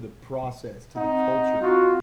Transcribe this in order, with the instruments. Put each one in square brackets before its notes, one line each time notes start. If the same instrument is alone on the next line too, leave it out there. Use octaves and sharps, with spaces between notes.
[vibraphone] C4 F#5 [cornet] D#4
[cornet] F4 [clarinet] F#4